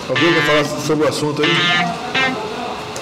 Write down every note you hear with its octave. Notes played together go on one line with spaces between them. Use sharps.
D3
D3
F3
C4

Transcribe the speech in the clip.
Alguém quer falar sobre o assunto aí?